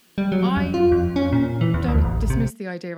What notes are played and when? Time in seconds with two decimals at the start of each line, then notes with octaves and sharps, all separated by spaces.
0.18 G3
0.32 F#3
0.57 F2
0.74 F4
0.92 F2
1.16 C#4
1.32 A#2
1.61 E3
1.74 E2
1.88 D2
2.04 A1
2.30 C3